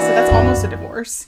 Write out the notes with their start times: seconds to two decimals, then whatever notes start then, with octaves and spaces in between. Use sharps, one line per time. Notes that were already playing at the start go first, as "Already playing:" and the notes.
Already playing: E3 A#3 D4 F#4
0.31 F#2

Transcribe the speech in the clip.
so that's almost a divorce.